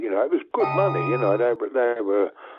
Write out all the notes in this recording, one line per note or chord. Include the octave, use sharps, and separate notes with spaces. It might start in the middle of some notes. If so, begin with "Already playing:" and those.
C#3 D#5 E5 G5 A5 D#6